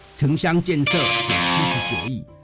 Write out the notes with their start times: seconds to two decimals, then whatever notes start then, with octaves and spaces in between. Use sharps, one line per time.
0.87 F4 D5
1.29 F2
1.71 G#5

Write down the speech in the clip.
城乡建设有七十九亿，